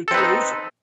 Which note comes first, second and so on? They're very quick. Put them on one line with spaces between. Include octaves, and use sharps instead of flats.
A4 C4 B4 D#4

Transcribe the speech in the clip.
usted lo usa.